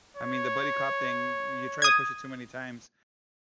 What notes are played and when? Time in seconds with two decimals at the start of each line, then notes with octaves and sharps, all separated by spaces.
0.17 C#5
1.82 D#6 G#6